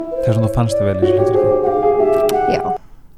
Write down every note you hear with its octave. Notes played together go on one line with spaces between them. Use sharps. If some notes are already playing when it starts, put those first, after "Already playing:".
Already playing: E4
B4
C5
C#5
D5
F#4 C#5
G4
G#4 C5
G4
F#5
G4 F5
G#4
G4 E5
G4
G4 F#5